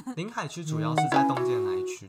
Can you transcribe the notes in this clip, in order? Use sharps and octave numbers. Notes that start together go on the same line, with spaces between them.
D#3
F#5
C#4 E4 B4 G#5
E3 F#4